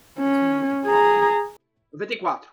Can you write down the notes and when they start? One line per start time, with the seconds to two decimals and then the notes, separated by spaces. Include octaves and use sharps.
0.19 C#4
0.86 G#4 A#5